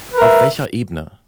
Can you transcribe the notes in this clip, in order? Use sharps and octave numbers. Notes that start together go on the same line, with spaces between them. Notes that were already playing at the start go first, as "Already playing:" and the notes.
A#4 B4 E5